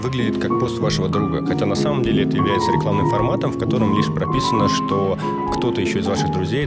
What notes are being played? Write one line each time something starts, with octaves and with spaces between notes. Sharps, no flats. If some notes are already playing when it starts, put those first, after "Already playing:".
Already playing: C6
C3 F3 G#3
A#2 F3 A#3 C#6
D#3 G#3
C#3 E3 G3 D6
D3 F3 A#3
C#3 F3 G#3
C3 D#3 F#3 A3
A2 F3 A3 C#6
B5
A#5
D#3 G3 A#3 A5
B5
A#2 F3 A#3 A#5
C#6
C#3 F3 A#3
A2 E3 A3
B5
C6
D#3 G3 A#3 C#6
C#6
C#3 F#3 A#3 C6
B5
C#6
C3 E3 G#3 C6
D#3 G#3 C#6
C#3 F3 G#3 B5
B5
G#5
C3 F3 A#3 A5
C#3 F#3 A3
G5
D#3 G3 A#3 G#5